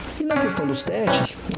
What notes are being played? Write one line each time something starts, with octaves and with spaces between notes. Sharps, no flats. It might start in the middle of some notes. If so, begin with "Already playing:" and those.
D4
C#4
C3 E3 G3 C#4